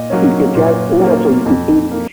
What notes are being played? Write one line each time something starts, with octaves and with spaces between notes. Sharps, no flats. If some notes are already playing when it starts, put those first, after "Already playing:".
Already playing: A#2 D#5
F#3 A#3 C#4
A#2
F#3 A#3 C#4
F2
A#3